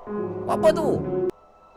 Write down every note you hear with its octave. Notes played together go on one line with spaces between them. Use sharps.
G#3
G#2 F3 F#3
C#2 B2 G#3
F3
F#2 D3 F3 F#3
F#3
F#3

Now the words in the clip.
Apa tu?